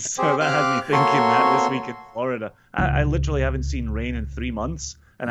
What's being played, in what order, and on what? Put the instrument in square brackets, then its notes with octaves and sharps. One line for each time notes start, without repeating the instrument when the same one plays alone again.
[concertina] C4 G4 G#4 C5
C4 G4 F5 D6 F6 F#6
A#3 F#4 A4 C#5 C6
[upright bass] D1 C#2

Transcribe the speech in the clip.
so that had me thinking that this week in Florida, I, I literally haven't seen rain in three months, and